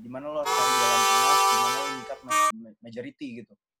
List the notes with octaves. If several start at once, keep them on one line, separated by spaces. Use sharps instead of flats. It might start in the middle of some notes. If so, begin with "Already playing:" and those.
G4 A4 B4
D#4 D6